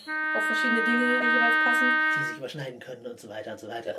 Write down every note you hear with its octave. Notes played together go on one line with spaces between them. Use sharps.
D#4
D#4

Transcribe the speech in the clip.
Auf verschiedene Dinge jeweils passend. Die sich überschneiden können und so weiter und so weiter.